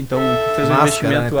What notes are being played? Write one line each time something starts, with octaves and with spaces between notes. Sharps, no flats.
A4 E5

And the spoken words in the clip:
Então, tu fez um Máscara, investimento né?